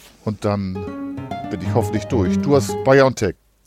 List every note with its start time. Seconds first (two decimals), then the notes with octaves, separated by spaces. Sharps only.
0.75 G#4
0.87 C#4
1.17 C3
1.31 F5
1.44 D4
1.65 G#2
1.82 G#4
1.96 D#5
2.11 F#2
2.25 G3
2.52 G#2
2.69 G#4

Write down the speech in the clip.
und dann bin ich hoffentlich durch. Du hast BioNTech.